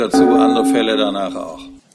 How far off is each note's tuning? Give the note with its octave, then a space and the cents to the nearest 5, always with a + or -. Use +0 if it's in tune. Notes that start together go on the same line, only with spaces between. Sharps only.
C#4 -35 A4 +0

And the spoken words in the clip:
dazu, andere Fälle danach auch.